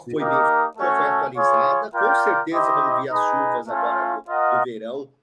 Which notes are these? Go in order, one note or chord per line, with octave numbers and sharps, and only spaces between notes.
A#3 D#4 G4 A#4 D#5
A3 C#4 F#4 A4 C#5
F4 G#4 C#5
F4 A#4 D5 G5
E4 G4 C5 D#5
D#4 G#4 B4 D#5
A3 C#4 F4
F4 A#4 D#5 F#5